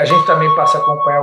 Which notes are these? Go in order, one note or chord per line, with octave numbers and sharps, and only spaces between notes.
C#6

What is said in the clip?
a gente também passa a acompanhar